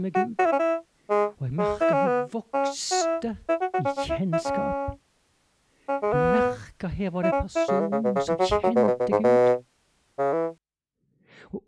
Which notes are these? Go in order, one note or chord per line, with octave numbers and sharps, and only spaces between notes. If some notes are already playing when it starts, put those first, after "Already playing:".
F#4
F#4
E4
C#4
E4
G#3
G#3
E4
C#4
B3
C#4
F#4
E4
E4
F#4
F#4
C#4
C#4
E4
E4
C#4
C#4
G#3
B3
E4
C#4
E4
C#3
E3
C#3
B2
C#3
E3
F#3
G#3
F#3
B2
G#2
B2
B2
G#2
B2
C#3
E3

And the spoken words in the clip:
med Gud. Og jeg merka hun vokste i kjennskap. Du merka her var det en person som kjente Gud. Og